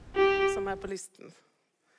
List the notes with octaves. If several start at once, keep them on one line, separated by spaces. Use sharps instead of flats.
G4